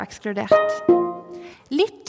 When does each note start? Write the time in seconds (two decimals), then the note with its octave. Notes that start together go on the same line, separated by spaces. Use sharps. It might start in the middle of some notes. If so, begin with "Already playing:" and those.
0.52 D#5
0.89 F4